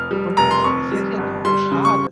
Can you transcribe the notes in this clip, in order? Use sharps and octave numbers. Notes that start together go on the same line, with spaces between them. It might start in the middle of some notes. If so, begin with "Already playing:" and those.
Already playing: F1 F2 F6
G3
F1 A#5
C6
F2 C#6
G3
G1
G3 C6
C#3
C#6